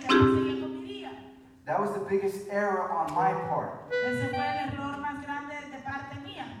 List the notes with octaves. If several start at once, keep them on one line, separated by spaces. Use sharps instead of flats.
C4 D4 E4 F4 G4 G#4
E3
B4
G5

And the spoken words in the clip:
después seguía con mi día. That was the biggest error on my part. Ese fue el error más grande de parte mía.